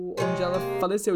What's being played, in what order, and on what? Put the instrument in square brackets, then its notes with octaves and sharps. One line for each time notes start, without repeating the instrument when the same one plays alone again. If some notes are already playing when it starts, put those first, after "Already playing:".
[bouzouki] C3 D#3 G#3 C#4
A#3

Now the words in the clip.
onde ela faleceu.